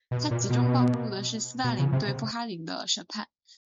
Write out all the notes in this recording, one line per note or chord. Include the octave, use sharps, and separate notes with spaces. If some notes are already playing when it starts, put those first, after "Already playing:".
B2
A#2
B2
B2
C#3
C3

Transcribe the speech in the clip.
它集中暴露的是斯大林对布哈林的审判，